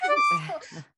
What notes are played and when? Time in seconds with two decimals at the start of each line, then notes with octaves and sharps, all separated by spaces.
0.02 F#5
0.09 D5
0.16 D6